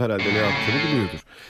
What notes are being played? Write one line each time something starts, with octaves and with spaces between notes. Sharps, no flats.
A2
F2
C#3
A2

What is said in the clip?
Herhalde ne yaptığını biliyordur.